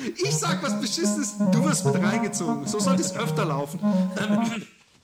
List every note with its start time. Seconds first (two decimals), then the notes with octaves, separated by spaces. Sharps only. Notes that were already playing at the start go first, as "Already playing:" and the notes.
0.24 C#3
0.31 D#3
0.49 F#3
0.67 G#3
1.03 G#3
1.40 G#3
1.46 F#3
1.54 D#3
1.61 F#3
1.85 C#3
1.93 F#3
2.03 G#3
2.12 A#3
2.47 A#3
2.66 G#3
2.80 G#3
2.84 F#3
3.20 D#3
3.83 G#3
3.93 F#3
4.29 G#3
4.37 A#3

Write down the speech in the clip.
ich sag was Beschissenes, du wirst mit reingezogen. So sollte es öfter laufen. Ähm,